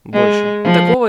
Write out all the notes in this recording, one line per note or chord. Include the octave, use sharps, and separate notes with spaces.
G#3
F3